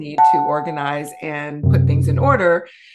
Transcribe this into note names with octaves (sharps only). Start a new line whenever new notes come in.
F#5 A5
F#2 C3